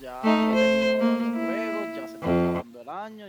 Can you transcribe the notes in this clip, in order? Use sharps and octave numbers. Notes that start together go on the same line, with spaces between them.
A3 D#4
C5
A#3
E4
F2